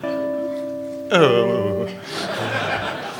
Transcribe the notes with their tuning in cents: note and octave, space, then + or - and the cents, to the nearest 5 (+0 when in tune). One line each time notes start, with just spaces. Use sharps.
C#4 -45 E4 +0 D5 +0
F#3 +0 G4 +15 D5 +0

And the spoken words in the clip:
Oh.